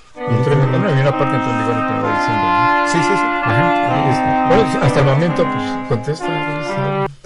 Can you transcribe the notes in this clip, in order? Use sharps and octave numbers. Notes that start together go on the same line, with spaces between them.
B3 D4
C4 D#4
C4 D#4
D4 F4
D4 F4
D4 F4
C4 D#4
B3 D4
G#3 C4
D4 F4
G3